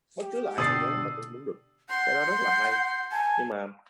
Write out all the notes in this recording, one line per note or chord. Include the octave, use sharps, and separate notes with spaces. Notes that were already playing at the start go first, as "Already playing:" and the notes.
G4
B2 D3 D4 D#6 E6 A6 C7
F#5 C6 G6
G#5 A5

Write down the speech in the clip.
bất cứ lại tôi muốn là tôi muốn được. Cái đó rất là hay. Nhưng mà